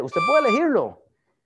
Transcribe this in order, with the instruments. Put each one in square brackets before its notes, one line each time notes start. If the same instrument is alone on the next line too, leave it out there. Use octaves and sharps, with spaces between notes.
[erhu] D6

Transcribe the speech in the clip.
Usted puede elegirlo.